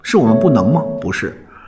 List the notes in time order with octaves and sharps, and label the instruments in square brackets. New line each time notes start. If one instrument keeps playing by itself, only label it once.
[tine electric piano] D#3 A3 B3 C#5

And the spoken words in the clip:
是我们不能吗？不是，